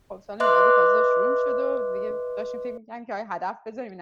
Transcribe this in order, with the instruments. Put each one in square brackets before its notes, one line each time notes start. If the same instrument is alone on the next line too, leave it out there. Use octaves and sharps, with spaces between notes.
[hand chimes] B4 D#5 E5 C6 D6 F#6